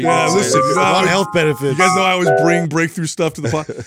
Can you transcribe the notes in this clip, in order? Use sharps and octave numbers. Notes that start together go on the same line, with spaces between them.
F5 F#5 B5 C6
C5 D6
G#5 C6 D#6 F6
F#5 C#6 D#6 C7 C#7
G4 B4 D5 E5 F#5 F#6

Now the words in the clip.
you Yeah, know, listen, so- you know, a I lot of health benefits. You guys know I always bring breakthrough stuff to the pod.